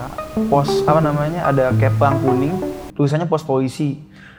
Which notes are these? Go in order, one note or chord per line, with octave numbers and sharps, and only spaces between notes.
D#5
A3
D3
G4
E3
D3
D#6
A2
E4
F#4
D4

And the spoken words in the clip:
pos apa namanya ada pelang kuning. Tulisannya pos polisi.